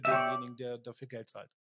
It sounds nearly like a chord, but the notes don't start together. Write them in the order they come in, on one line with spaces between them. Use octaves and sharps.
E5 G4 C#5 D5